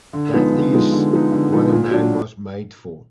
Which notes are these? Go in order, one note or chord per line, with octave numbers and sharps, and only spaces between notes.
D3
F3 G#3 B3 D#4
D3
F3 G#3 B3 D#4
D3
F3 G#3 B3 D#4
D3
F3 G#3 B3 D#4
A#2
F#3 D4 F#4